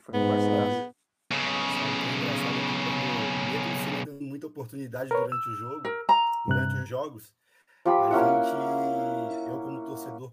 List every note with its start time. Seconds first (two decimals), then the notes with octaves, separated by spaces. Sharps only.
0.14 G#2 B3
1.31 B1 C#3
5.11 A#4 B4 C#5
5.32 E6
5.85 A#4
6.09 A#5
6.48 G2 C3 F#6
7.85 F3 G4 B5
8.11 A#3 C#4 E4 F#5